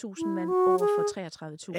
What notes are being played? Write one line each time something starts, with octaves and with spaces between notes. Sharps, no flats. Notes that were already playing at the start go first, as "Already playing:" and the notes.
E4
F#4
G#4